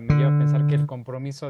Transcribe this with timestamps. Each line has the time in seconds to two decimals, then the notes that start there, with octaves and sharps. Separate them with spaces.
0.10 D3